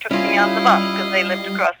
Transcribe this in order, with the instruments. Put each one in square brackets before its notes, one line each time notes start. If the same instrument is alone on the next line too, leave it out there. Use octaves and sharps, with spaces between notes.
[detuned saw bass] G3 [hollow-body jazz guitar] C#4 F4 [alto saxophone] E4 [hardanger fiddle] D#5 F5